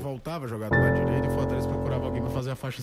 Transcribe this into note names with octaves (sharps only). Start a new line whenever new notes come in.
F1 A6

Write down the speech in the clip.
voltava a jogar do lado direito e o Fortaleza procurava alguém pra fazer a faixa